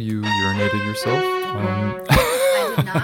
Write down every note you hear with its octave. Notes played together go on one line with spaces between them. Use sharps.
A#5
C5
F#4
F#3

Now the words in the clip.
You urinated yourself. Um, I did not.